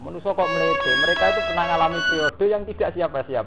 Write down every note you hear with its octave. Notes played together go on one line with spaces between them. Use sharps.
C#5
G#6
E5
C#5
F#6